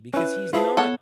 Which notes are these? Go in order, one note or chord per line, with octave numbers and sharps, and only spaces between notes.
C#4 E4 B4
E4 F4 G#4 B4 C5 A5
B3 A4 C#5 F#5